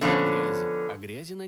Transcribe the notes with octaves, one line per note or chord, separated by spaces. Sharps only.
D3 F3 B3 C#4